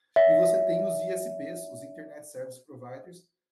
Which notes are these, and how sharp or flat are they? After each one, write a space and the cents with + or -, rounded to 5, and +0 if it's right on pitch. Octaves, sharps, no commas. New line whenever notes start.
C#5 +35 E5 +0